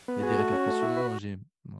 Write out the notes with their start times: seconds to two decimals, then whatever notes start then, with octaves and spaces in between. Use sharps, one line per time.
0.08 B3
0.23 F#4 G#4
0.38 A3
0.52 C#4
0.67 A3
0.82 E4
0.97 B4